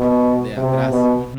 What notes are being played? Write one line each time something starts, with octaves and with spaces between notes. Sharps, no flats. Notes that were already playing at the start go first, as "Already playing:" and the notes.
Already playing: B2
C3
B2